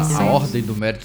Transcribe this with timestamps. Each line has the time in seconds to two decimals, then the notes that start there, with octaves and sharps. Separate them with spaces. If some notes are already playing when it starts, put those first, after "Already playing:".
Already playing: D#3
0.10 D3
0.20 G3